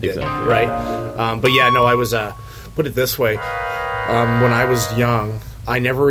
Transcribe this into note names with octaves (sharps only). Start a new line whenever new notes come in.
D3 C4 C6 D#6
A#2 G#4 C#5 F5
D4 C#5 D#5
F4 A4
C#6
A#4 B4 C#5 D#5 F5 G5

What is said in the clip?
did, exactly, right? Yeah. Um, but yeah, no, I was. Uh, put it this way: um, when I was young, I never